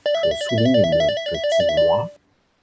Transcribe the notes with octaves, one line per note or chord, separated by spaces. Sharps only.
D5
E5
D5
E5
D5
E5
D5
E5
D5
E5
D5
E5
D5
E5
D5
E5
D5
E5
D5
E5
D5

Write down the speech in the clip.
je souligne le petit moi,